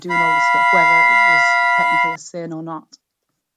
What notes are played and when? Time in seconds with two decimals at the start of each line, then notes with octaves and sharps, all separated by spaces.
0.10 F5 B5